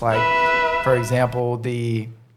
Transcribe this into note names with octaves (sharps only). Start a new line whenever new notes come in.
B4 E5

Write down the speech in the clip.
Like, for example, the